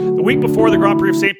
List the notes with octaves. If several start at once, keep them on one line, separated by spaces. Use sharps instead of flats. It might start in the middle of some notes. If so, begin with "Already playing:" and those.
Already playing: D3 F#3 A3 F#4
D3 F#3 A3 D4
D4
E4
D3 F#3 A3 E4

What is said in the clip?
The week before the Grand Prix of St.